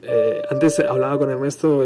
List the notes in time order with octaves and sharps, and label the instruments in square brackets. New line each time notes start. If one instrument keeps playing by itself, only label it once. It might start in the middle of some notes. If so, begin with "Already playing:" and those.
[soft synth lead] D5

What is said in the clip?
Eh, antes hablaba con Ernesto